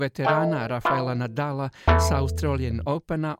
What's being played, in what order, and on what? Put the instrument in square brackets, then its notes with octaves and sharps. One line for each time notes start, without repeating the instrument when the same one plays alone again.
[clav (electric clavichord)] D#3 A3 G5
E3 F4
[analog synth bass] E2 [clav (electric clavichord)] E3 A3